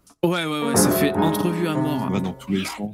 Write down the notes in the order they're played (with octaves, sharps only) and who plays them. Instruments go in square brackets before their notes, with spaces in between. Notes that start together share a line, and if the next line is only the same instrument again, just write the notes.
[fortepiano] A#3
D2 G2 D3 F3 G#3
F#4 E5
G2 G#3 D#4 G#5
C3